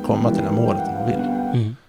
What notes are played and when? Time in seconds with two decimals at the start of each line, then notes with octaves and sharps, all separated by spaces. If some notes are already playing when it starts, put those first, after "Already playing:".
Already playing: D#3 G#3 B3 G5
0.25 E3 G3 A#3
0.65 G5
0.79 F#5
0.92 F5
1.05 D3 F5
1.09 G3 B3
1.20 F#5
1.32 G5